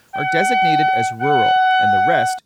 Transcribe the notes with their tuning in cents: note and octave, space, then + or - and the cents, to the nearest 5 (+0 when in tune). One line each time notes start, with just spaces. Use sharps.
F#5 +35
F#5 +15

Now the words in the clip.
are designated as rural, and the rest